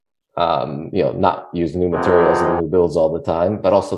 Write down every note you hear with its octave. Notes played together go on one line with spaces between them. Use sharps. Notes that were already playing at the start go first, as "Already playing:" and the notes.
F2 C3 G#3 B3